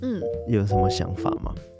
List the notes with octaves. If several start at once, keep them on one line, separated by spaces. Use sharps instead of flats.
A#4 D5 F5
F#4 B4 D5 F#5
E4 A4